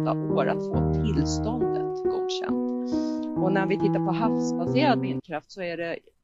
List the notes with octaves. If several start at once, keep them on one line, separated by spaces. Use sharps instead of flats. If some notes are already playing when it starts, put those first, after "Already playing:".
Already playing: D#3
G3
D#2
D#3
F#4
F#4
B3
D#4
E3
E3
B3
C3